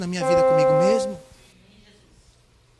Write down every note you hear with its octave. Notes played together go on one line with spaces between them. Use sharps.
C4